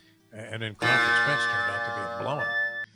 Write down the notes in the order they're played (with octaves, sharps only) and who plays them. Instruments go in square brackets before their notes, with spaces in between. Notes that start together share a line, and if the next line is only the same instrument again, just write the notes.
[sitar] A#2 [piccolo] A6
[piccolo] A6